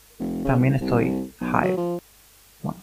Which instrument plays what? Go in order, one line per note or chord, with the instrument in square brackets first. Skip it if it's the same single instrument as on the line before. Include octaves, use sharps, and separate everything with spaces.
[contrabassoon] F1
C#3
C2
C2
B1
F#3
F3